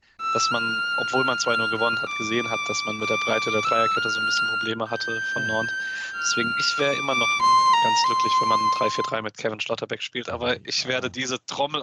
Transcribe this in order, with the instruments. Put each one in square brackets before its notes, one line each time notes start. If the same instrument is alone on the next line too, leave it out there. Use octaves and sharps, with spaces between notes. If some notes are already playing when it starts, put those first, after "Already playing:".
[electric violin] E6
F6
F6
F6
F6
D6
D6
E6
F6
G6
F6
D6
D6
C6
A#5
C6